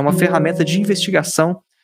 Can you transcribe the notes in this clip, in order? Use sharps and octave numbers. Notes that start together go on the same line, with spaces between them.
E3 F#3